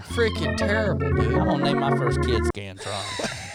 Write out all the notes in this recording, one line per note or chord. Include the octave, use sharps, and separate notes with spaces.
F2 C#6
C6
A3
D#5
F2 C#5
C#3
A4
D#2 F#4
F#3 D#4
A#3 F4
F#4
F4
C#3 F#4
F4
F#4
D#2 F4
F#4
F4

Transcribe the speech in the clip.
Freaking terrible, dude. I'm going to name my first kid Scantron.